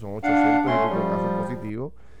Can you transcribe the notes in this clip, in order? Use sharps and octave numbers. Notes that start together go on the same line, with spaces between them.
D4 F5 F#5
A3 C#4 C6
F3 G3